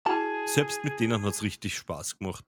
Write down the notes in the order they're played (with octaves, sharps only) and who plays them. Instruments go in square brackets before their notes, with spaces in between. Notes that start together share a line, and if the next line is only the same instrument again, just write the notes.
[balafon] E4 F#4 G5 [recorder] G#4 [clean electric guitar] A5